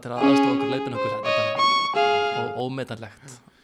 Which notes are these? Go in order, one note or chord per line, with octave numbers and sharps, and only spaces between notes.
C#4 G#4
G#4
C5
C#5 D#5
C#6
G#4 F5